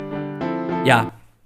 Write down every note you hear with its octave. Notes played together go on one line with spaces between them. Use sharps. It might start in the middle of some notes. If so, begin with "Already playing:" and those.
Already playing: D3 G3 D4
D3 G3 D4
F3 C4 E4 A4
F3 C4 E4 A4